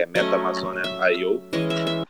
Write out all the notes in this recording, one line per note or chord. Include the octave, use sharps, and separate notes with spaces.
F#3 A3 C#4 D#5
E5
E3 G#3 C#4 D#5
E5
E5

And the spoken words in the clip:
é MetaAmazônia.io.